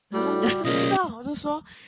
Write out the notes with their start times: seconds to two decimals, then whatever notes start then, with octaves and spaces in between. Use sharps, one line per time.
0.14 A2 G3 F#4
0.65 B1 A#2 C#3 C#4 D#5